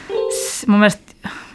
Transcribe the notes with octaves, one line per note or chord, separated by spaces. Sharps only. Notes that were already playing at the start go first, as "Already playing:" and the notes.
G4 A4 A#4 C5